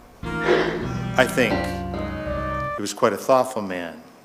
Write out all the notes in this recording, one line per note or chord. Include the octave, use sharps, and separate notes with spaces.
A1 D#3 A#3 F4
B1 E2 B2 G3
A#1 E3
C2 F#2 F3 D4 G4
F#3 G#3 D#4
C2 G2 D5